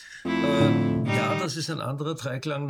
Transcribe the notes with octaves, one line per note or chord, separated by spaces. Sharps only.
F2 A3 E4
A2 D3
G3 D#4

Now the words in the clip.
Äh, ja, das ist ein anderer Dreiklang.